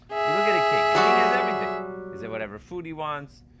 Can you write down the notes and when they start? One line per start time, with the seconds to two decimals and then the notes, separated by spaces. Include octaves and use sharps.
0.13 G#4 E5
0.95 F#3 G3 F#4